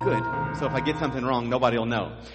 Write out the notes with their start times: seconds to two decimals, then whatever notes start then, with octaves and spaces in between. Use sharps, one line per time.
0.01 B2 E4 C5 A#5 F6
0.33 C#2 D#3 A#5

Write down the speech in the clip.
Good. So if I get something wrong, nobody will know.